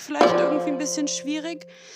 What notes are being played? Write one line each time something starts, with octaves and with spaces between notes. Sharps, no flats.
F3 D5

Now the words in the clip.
vielleicht irgendwie ein bisschen schwierig.